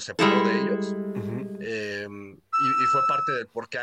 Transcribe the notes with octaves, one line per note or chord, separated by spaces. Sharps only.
G3 G#3 E4 A4
E6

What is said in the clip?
separó de ellos. Eh, y, y fue parte del por qué a